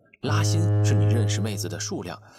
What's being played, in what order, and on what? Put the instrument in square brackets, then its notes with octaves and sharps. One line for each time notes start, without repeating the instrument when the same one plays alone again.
[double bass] G#2